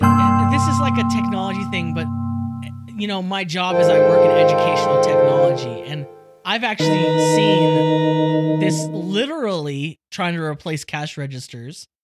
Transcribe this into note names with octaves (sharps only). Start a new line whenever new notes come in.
G2 C3 A#3 G5 C6 E6
G#2 D#3 F4 A4 C5 G5
D#3 B4 A#5